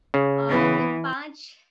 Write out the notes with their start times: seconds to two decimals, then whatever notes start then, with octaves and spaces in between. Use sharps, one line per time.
0.14 C#3
0.49 E3 B3